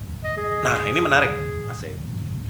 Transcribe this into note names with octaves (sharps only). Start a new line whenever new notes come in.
D#5
G#4